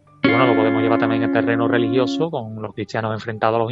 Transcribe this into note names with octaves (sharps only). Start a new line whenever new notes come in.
C#4 F4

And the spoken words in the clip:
y bueno, lo podemos llevar también al terreno religioso, con los cristianos enfrentados a los